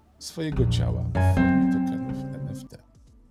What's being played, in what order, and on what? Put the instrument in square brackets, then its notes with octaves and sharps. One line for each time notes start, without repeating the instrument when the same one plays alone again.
[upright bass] A#1 E2
[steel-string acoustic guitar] F#2 G#5
[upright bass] F#3 [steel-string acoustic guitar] C4
[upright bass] C#3 G3